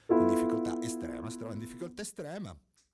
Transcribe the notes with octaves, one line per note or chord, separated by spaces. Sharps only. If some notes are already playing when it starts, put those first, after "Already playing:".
B3 E4 F4 A4